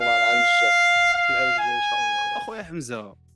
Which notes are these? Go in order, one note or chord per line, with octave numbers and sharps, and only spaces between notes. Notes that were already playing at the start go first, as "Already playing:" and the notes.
Already playing: F5
F5
G#5